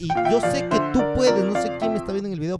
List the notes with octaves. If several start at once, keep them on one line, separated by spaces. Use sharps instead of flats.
G5
A#2 F5
E5 G5
F3 D5 F5
D3 C5 E5
D3 A#4 D5
F2 A#4 D5
F2 D5 F5
F2 E5 G5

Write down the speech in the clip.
y yo sé que tú puedes, no sé quién me está viendo en el video,